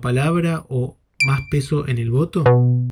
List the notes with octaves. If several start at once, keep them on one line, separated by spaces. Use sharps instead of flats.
D7
B2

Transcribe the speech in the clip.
palabra o más peso en el voto?